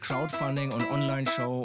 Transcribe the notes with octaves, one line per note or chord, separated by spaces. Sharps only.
F4 F5
E4 E5
D5
D5
E4 E5
E4 E5